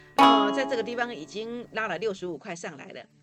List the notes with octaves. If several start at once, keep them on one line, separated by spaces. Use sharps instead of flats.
C#4 E4 G#4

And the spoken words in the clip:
那么在这个地方已经拉了六十五块上来了。